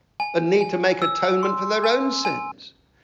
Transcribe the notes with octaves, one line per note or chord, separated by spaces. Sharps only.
G#5
G#5
E6
C6
G#5
G#5